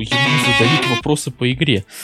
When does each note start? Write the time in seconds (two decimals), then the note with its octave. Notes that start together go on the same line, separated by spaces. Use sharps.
0.12 C#4
0.26 B2
0.44 C#4
0.63 C4 F#4
0.83 F4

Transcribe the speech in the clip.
Ему задают вопросы по игре,